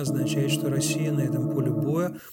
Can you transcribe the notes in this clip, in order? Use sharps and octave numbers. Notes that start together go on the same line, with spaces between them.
D3 D#3 A3 C#4 D#4 E4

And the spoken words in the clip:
означает, что Россия на этом поле боя